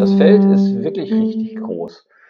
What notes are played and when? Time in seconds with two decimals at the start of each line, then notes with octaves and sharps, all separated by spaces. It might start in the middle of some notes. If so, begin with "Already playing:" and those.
Already playing: G3
1.11 A3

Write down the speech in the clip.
Das Feld ist wirklich richtig groß.